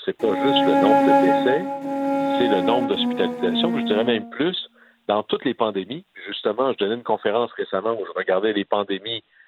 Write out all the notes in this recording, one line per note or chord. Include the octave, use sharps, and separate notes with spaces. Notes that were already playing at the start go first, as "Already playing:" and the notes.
C#4
C#4
B3
A#3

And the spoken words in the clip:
C'est pas juste le nombre de décès, c'est le nombre d'hospitalisations. Je dirais même plus, dans toutes les pandémies, justement, je donnais une conférence récemment où je regardais les pandémies